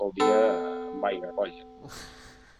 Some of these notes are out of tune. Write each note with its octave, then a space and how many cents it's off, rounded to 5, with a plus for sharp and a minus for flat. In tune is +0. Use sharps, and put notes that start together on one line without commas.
B3 +45 A4 +0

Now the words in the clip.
el dia amb aigua colla.